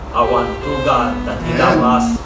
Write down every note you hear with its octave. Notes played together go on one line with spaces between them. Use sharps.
G4
C5
B3
E3
A#3